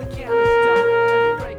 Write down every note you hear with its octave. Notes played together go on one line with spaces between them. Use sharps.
A#4
A#4